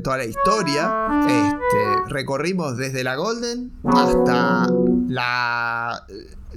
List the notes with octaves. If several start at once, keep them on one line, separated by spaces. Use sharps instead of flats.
C#5
E4
A3
D4
B4
F#4
C#3 F3 F#3 B3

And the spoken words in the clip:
toda la historia este, recorrimos desde la Golden hasta la,